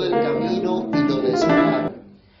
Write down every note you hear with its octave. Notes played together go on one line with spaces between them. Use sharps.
A#3 E4
A3
E4
E3 D4
G4
F4
E4
E3 D4
E4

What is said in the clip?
del camino, y lo desataron.